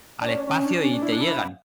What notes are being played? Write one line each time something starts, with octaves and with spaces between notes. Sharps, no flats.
D4
C#4
C#4
D4
C#4
D4
E4
D4
E4